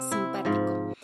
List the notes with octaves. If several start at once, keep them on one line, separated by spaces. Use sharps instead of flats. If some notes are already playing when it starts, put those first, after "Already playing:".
Already playing: C3 C4
E4
G#2 F3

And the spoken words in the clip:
simpático.